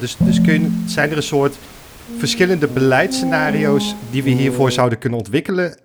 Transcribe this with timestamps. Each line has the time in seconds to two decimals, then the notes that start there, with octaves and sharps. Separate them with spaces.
0.21 F3 A3
2.09 A#3
2.65 B2
3.08 C4
3.47 G#3
4.23 B2